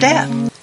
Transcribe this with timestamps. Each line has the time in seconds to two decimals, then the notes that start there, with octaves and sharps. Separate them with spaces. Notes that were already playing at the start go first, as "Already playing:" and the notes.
Already playing: C#3
0.10 B3
0.29 A#3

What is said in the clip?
death.